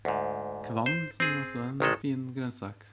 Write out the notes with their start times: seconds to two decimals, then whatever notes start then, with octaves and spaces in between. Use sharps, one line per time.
0.05 D2 G#2
0.86 C5
1.20 C4 G#4
1.80 A1 D#3 G#3 A4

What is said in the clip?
kvann, som også er en fin grønnsak.